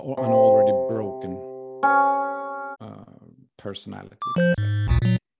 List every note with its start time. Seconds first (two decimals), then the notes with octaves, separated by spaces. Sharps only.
0.17 C3
1.83 C#4
4.22 D6
4.36 F3 C5 G6
4.58 G#2
4.88 A1 D2 A#2
5.02 A#2 F#3